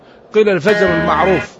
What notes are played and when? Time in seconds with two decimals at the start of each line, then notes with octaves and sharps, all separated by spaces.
0.68 G#3
0.87 D#2